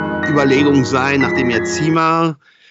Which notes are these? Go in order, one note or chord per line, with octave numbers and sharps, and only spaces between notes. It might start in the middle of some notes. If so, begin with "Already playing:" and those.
Already playing: F2 D#3 G#3 F#6
A#6
F#2 D#3 F#3
F2 F3 G#3 B6
A#6
G#6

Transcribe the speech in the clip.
Überlegung sein, nachdem jetzt Zima